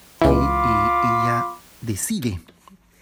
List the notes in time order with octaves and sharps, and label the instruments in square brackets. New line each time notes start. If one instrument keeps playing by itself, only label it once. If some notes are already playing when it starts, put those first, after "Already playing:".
[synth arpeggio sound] C#2 E3 [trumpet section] F4 B5 D6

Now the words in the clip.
que eh, ella decide.